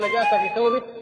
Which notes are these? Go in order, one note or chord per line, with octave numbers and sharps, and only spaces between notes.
C6
G#5
D6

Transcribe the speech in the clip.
نجاسة في ثوبه